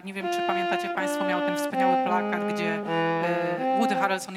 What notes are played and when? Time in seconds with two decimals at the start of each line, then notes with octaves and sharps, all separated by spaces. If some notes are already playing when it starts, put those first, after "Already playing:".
0.23 F4
0.98 D4
1.73 C4
2.11 G#3
2.87 E3
3.24 F3
3.61 C4